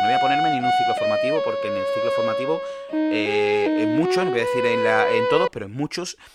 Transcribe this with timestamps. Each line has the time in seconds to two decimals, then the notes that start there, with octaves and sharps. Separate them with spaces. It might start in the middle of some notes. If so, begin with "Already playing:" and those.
Already playing: F#5
0.62 F#5
1.00 D#5
1.37 C#5
2.91 D#4
3.28 G#4
3.66 D#4
4.05 F#4
4.43 B4